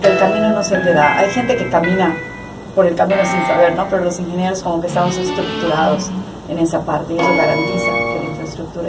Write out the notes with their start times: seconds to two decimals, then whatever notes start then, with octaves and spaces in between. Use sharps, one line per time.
0.04 E3 E5
0.72 F2 F#3 G#5
1.01 B1 E4 C5
1.84 B4
3.11 E5 G5
4.87 D2
5.05 F#4
5.26 D4
5.41 A3
5.66 C6
5.79 F#3
7.19 A#2 C#4 D4 B5 C#6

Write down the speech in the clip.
que el camino no se te da. Hay gente que camina por el camino sin saber, ¿no? Pero los ingenieros como que estamos estructurados en esa parte y eso garantiza que la infraestructura